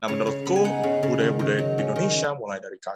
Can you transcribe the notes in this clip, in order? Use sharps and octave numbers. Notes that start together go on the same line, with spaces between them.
C#3 C#5
C#3
B3 B5
G#5
D#4 F#5
C#3
C#3
D#3
D#3
F#3
C#4
D#3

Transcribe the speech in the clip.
Nah menurutku budaya-budaya di Indonesia mulai dari